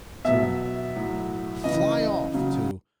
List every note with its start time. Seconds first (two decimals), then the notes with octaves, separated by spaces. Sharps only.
0.25 B2 F#3 E5
0.95 A2 F#3
1.64 C#3 E3 D#5
2.34 C#3 F#3